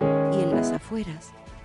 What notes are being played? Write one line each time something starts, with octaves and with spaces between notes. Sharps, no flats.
D#3 G#3 C#4 G#4
G#3 B3 E4 G#4